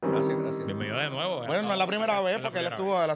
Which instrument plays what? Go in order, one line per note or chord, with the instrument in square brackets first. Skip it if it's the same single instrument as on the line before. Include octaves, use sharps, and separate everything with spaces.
[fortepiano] D#3 E3 G3 C4 C#4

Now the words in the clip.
Gracias, gracias. Bienvenido de nuevo. Bueno, no es la primera vez porque él estuvo,